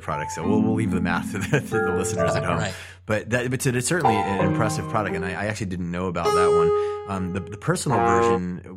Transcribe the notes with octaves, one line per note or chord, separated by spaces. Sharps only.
A5
B2 F#3 G3 A3 C4
G#3
F4 A4 G5 D#6 F6 G#6
G#2
D3 D5 E5 F5 D6
A4 A#4 F5 G5 A5 B5
D#3 F#3 C5
G3
G#4
A#2